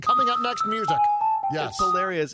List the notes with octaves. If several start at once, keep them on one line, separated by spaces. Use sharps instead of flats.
D#6
E6
E6
G#5
A5
G5
D#6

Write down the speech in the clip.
Coming up next, music. Yes. It's hilarious.